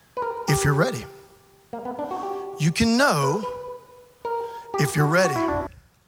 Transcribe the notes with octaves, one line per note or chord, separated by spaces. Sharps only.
B4
A#4
G4
A#3
B3
D4
F#4
G4
B4
B4
A#4
G4
F#4
F#4
E4
D4